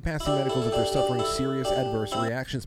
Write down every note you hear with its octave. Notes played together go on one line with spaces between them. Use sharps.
E4
D4 G4
E4 A4
A4
D4 G4
D4 G4
E4 A4
D4 G4
C4 E4